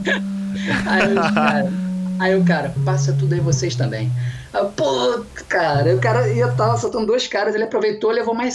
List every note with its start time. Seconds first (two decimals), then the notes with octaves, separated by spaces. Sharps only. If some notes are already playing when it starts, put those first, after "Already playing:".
Already playing: G3
0.85 G#3
1.05 A3
1.16 G3
1.23 G#3
1.36 A3
1.49 G#3
1.61 F#3
2.38 F3
2.50 E3
2.76 C#3
3.26 D3
3.39 C#3
3.51 C3
3.71 B2
3.83 C3
3.95 B2
5.74 C3
5.78 B2
6.55 C3
6.63 B2
6.70 A#2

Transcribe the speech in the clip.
carro. Aí os caras... Aí o cara, passa tudo aí vocês também. Aí, Pô, cara, o cara ia tava soltando dois caras, ele aproveitou e levou mais